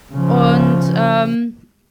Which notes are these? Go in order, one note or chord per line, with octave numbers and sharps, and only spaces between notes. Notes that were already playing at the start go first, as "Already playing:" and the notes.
C#3 F3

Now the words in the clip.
Und ähm,